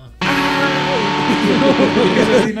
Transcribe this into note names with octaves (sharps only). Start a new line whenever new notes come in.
D3 F#3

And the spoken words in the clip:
¡Ay! Y él hizo así, ¿no?